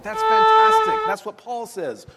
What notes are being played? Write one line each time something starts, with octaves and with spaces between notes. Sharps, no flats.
A4